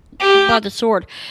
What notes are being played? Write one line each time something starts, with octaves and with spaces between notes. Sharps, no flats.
G4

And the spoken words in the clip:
by the sword,